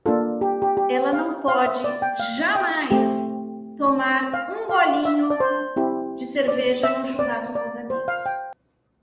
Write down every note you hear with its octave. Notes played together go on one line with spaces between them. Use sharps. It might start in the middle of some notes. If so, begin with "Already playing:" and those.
A#3 D4 F4 A4
G4
G4
G4
F5
F5
E5
D5
G5
F5
G5
A3 C4 G4
F5
F5
E5
D5
C5
C4 E4 G4
D5
E5
D5
D5
C5
F5
G5